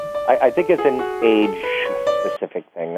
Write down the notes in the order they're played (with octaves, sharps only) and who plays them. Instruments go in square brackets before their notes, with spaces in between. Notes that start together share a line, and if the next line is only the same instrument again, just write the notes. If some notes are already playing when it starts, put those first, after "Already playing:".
Already playing: [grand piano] D5
D5
D5
A4
G#4
F#4
G#4
A4
B4
C#5
D5